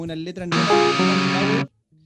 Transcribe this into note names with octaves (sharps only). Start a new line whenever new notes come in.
C#3 E3 G3 A#3
F4 G#4
F#3 C#4